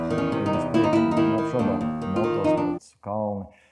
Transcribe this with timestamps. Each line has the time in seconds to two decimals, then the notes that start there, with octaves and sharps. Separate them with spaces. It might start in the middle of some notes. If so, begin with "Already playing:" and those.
Already playing: E2
0.10 D#3
0.18 C#4
0.32 C3
0.46 D#4
0.53 E2
0.74 D#2 E4
0.84 D#4
0.93 D#2 E4
1.11 D#4
1.17 D#3 E4
1.38 D#3
1.59 D#2 D4
1.81 D#2
2.02 D#3
2.16 F4
2.24 D#3
2.44 F2 D#4
2.57 D4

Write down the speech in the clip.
ejam uz priekšu. Neapšaubām, motosports, kalni.